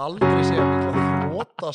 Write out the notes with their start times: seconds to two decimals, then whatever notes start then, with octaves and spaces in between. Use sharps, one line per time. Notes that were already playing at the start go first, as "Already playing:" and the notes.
0.21 F#2 C#3 F#3 C#4 F#4
0.57 F#2 C#3 F#3 C#4 F#4
0.93 F#2 C#3 F#3 C#4 F#4